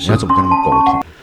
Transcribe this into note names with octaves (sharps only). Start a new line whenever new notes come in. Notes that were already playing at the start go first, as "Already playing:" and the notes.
Already playing: C#4
D#6
C#4 C6
A5
C#4 C#6
F#5